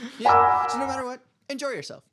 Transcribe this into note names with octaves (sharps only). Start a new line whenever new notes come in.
F#5 G#5 A#5 B5 D6 E6